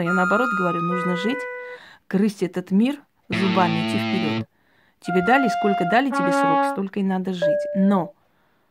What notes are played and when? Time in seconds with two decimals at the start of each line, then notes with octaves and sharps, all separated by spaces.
0.07 D#6 F6
0.89 B4
3.33 A2
5.08 F5
6.13 C#4
7.42 D5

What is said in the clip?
Я наоборот говорю, нужно жить, грызть этот мир зубами, идти вперед. Тебе дали, сколько дали тебе срок, столько и надо жить. Но